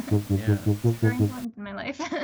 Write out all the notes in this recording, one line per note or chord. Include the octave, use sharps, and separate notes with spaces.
G#2
G2
G#2
G#2
A#2
A2
G#2